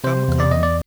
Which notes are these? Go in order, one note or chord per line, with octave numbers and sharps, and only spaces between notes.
C3 C5
E2
D5
E2 D#5
D5